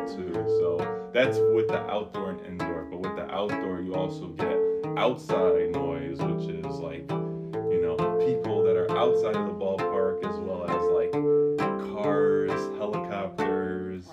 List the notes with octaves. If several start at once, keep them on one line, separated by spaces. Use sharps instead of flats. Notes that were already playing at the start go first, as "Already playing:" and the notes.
Already playing: A#3 C#4
A2
F#3 A#3
A2
F#3 A#3
G#3
C#4 E4
G#3
C#4 E4
D#3
F#3 A3 C#4
D#3
F#3 A3 C#4
C#3
E3 G3
C#3
E3 G3
A2
F3 A3
A2
F3 A3
G#3
C4 F4 A4
G#3
C4 F4 A4
D3
G3 C4 E4 G4
D3
G3 C4 E4 G4
F3
A3 D4 F#4 A4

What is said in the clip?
too. Mhm. So that's with the outdoor and indoor. But with the outdoor, you also get outside noise, which is like you know people that are outside of the ballpark as well as Mhm. like cars, helicopters,